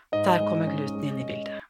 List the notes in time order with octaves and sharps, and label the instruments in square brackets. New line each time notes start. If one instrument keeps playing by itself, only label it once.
[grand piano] G#2 [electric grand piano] D#5
[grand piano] G#3
C#4
G#3
G#3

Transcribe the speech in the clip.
der kommer gluten inn i bildet.